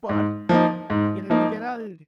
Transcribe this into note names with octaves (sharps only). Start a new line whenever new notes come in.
G#2
F3 A#3 D#4
G#2
F3 A#3 D#4